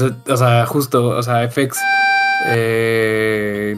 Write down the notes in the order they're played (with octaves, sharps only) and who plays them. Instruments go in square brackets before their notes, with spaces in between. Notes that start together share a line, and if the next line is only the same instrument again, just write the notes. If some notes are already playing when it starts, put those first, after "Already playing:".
[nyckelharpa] G5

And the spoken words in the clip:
eh, o sea, justo, o sea, FX eh,